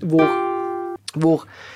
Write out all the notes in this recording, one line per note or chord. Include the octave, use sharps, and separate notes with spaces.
F4 G4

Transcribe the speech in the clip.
Hvor, hvor,